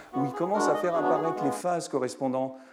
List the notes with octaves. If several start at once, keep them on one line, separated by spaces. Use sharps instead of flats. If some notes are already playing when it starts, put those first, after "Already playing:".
B3 F4 F#4
G#4
G#3 D4 F#4 A#4
D#5
F#3 B3 D4 F#4 G#4
F#4
G#4
F#4
G#3 B3 F4